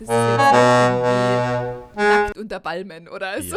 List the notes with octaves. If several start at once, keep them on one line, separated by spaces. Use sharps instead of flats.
A#2
C#4
B2
B2
G#3